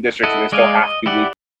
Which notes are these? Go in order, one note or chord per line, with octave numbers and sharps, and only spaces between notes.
E4 A4 D#5 F#5
G#3 D5 D#5 F5 G#5
D#5
E4 G4 D5 F#5